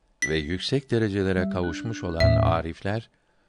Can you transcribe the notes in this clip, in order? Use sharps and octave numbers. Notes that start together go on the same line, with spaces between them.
B6
G3 E5
D4 F#6
D#2 A2 C#4 E5